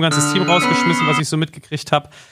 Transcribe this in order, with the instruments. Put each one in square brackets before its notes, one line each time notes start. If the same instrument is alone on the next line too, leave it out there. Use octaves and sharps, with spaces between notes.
[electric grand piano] D3 [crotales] D#6 [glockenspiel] F6
[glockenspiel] E6 C#7 D#7
[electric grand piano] B3 C#4 [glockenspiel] B5 B6 [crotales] D#6 E6
[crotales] F6 C7
[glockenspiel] D#6 [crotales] C7 E7 G7